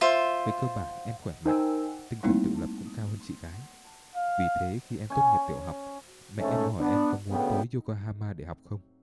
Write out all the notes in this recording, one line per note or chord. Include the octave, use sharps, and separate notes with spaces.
F4 C5 E5
D#4 A#4 C5 G5 G#5 E6
G3 A3 A#3 C4 D#4 E4
F5
C#4 G#5
G#2 A3 C#4
B3 D4
D2 C#3 B3 G5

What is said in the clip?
Về cơ bản em khỏe mạnh, tinh thần tự lập cũng cao hơn chị gái. Vì thế khi em tốt nghiệp tiểu học, mẹ em hỏi em có muốn tới Yokohama để học không.